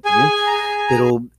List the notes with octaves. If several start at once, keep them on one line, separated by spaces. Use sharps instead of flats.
G#4 G#5
A#5
G#4 G#5
A#5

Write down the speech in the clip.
también, pero